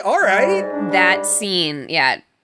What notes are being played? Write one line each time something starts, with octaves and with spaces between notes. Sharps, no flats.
G3
G#2
G#2
D4
G3
G#2